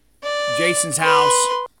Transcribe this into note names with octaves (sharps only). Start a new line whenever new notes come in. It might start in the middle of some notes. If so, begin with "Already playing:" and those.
D5
B4 C6